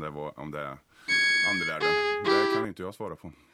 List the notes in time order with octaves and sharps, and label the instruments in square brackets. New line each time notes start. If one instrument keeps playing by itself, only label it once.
[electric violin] G#6 C#7
G#4
E4 G4